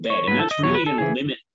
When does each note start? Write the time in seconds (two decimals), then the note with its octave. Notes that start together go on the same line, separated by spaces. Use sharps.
0.10 C#5
0.27 G#2 F#3 B4
0.39 A4
0.51 D#5
0.63 E2 B2 F#3 C#5
0.75 B4
0.86 A4
0.98 C#3 E3 G#4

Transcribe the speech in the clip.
bed, and that's really going to limit